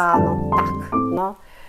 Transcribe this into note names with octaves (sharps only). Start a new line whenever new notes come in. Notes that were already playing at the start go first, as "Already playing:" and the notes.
F2 D3 G3 C4 A5
C6
A2 A3 C4 D6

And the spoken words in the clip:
Áno, mm. tak. No.